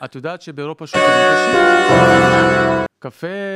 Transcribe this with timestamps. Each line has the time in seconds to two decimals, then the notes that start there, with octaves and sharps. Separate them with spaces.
0.95 F#3 D4 F#4 B4 C#5 D#5
1.53 F4 G4 B4
1.89 C2 F2 E4 A4 C5 D5